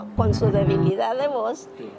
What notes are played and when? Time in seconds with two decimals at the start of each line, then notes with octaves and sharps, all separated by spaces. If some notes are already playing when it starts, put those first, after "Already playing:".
Already playing: G#3
0.18 F#2 A2
0.30 A2 C#3
0.42 B2 D#3
0.54 C#3 E3
0.66 C#3 E3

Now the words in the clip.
con su debilidad de voz,